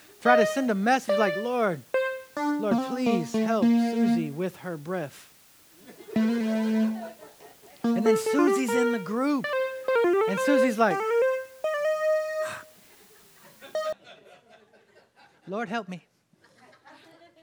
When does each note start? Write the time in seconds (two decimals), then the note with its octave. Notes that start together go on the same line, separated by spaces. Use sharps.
0.26 D#5
1.09 D5
1.94 C5
2.37 D4
2.71 A#3
2.78 C4
3.06 A#3
3.34 A3
3.62 A#3
6.16 A3
6.29 A#3
6.40 A3
7.84 A#3
8.06 A4
8.26 A4
8.39 F4
8.47 G4
8.68 A#4
9.44 D5
9.53 C5
9.88 C5
9.95 A#4
10.04 F4
10.13 G4
10.21 A4
10.29 A#4
10.37 C5
10.91 G4
11.00 A4
11.11 A#4
11.22 C5
11.64 D#5
11.74 D5
11.85 D#5
13.75 D#5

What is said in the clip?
Try to send a message like, Lord, Lord, please help Susie with her breath. and then Susie's in the group, and Susie's like, Lord, help me.